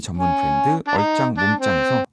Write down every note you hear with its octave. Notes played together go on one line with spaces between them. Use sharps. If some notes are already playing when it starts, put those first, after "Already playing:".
C#4
D4
D#4
D4
C4